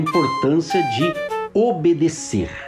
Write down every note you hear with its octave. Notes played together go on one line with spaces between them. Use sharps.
D6
C6
G5
D#5
D5
A4